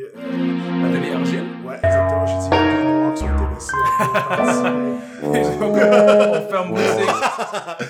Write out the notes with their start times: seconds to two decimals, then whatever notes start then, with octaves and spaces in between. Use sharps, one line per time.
0.13 F3 A#3 C4
1.84 F#2 E5
2.52 D#4 A#4 C#5
3.21 C#2
3.69 C6 G6
4.37 A3 B3 D5 E5
5.21 D2
5.60 G#3
6.69 A2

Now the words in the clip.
Euh, Atelier argile? Ouais, exactement. J'ai dit, il y a deux Noirs qui sont intéressés à participer. Ils ont comme- on ferme boutique.